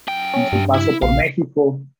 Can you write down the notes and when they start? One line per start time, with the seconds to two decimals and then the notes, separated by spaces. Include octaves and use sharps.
0.08 F#2 G5
0.34 C#4
0.52 G2
0.74 E4
1.02 A#1 F5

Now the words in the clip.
en su paso por México,